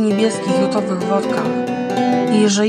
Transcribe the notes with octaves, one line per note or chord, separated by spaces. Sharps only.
G3
E4
E3
C4
F#2
F#2 A3
G3 A3
E3 C4
B3
A3
F#2 B3
F#2 B3
G3
B3
E3
B3